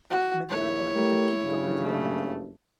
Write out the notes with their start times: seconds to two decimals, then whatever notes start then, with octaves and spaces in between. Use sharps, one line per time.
0.10 F#4
0.50 A#1 D#2 E4 C#5
0.94 A3 G4 A#4
1.43 F#1 G2 C#3
1.81 A3